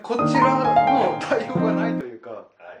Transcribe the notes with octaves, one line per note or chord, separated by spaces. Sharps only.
D#3 A#3 D4 D#6
A#5
C6
G#5
F5
G5
F3 C4 D#4